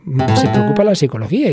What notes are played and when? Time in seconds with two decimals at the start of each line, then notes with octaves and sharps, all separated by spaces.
0.19 C3
0.28 A2
0.37 C4
0.46 A2
0.54 G#3